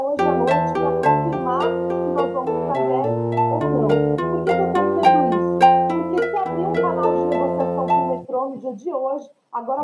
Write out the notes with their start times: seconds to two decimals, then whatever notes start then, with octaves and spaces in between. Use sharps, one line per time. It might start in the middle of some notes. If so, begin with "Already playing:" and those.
0.18 F2 F3 G4
0.47 E2 E3 C5 E5 A5
0.75 E2 E3 G4
1.03 D2 D3 C5 E5 A5
1.32 F2 F3 G4
1.60 A#4 F5 A#5
1.90 G4
2.18 A#4 F5 A#5
2.46 E2 E3 A4
2.75 C3 E5 A5
3.03 A#2 A4
3.32 E5 A5
3.60 D2 D3 F4
3.89 A#4 F5 A#5
4.18 E2 E3 F4
4.46 F2 F3 A#4 F5 A#5
4.75 G2 G3 F4
5.03 F2 F3 C5 G5 A#5
5.32 F4
5.61 C5 G5 A#5
5.90 E4
6.17 A#4 E5
6.46 E2 E3 E4
6.74 F2 F3 A#4 E5
7.03 A4
7.32 E5 A5
7.60 A4
7.88 E5 A5